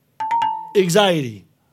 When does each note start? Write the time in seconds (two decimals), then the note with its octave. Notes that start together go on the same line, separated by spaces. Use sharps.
0.20 A5
0.31 A#5
0.42 A5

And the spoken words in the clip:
anxiety,